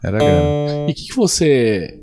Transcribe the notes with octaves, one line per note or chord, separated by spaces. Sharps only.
D3